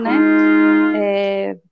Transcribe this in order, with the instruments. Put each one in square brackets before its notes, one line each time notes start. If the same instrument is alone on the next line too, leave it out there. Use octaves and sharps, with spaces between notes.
[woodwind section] G#3 D#4 F4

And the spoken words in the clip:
né? É,